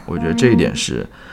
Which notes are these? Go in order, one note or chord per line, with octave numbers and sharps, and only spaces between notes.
A#3